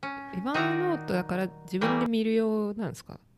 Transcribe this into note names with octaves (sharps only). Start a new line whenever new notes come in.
C#4
D#3 D#4 F#4 D5 A#5
E3 G3 A3 A#3